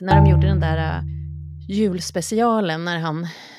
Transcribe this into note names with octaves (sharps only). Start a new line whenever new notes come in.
E2 D3 A5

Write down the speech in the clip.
När de gjorde den där uh, julspecialen när han